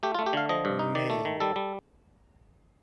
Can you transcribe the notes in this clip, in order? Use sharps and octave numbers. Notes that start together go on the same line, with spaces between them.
A3 G4
F4
A3
G4
D3 F5
F3 D#5
G2
D#4
D#3 D5
A3
D#3
G3 A4
G3